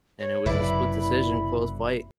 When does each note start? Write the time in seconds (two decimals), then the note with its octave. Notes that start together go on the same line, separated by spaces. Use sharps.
0.20 C#5
0.46 F#1 F#2 C3 E4 B4 D5 B5